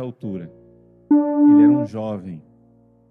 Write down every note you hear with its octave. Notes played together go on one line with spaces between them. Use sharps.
D4